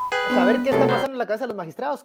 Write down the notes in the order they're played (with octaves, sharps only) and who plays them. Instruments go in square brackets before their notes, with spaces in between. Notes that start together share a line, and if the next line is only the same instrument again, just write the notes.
[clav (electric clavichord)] G#4 [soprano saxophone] B4 [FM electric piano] G5
[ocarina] B3 [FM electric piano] D4 C5 G5
[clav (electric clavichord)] C2 F#2 F#3 [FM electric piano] C3 A3 B3 [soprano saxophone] A4 [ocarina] C#5
[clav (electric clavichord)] F#3 G3 [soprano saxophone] C5